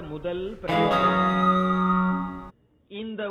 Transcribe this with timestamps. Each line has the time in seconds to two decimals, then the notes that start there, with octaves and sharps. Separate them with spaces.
0.69 E3 G#3 F5
0.91 F#3 C#4 D#6